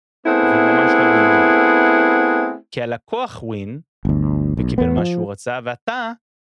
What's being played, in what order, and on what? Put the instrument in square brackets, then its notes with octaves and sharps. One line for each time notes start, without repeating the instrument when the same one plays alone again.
[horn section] A3 B3 C4 E4 G#4 F#5
[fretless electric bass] G1 D2
B1
E2 B3
F3